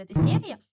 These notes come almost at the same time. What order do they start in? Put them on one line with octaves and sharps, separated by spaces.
D#3 E3 A#2